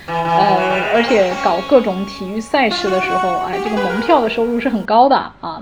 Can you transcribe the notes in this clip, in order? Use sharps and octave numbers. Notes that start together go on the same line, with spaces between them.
E3
E3
E3
F#3
G3
G#3
A#3
C4
C#4
F4
F#4
F#4
G4
G#4
B4
A#4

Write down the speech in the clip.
呃，而且搞各种体育赛事的时候，哎，这个门票的收入是很高的啊。